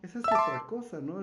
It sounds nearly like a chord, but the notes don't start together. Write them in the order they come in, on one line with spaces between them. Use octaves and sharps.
E6 E5 A5 D6 C6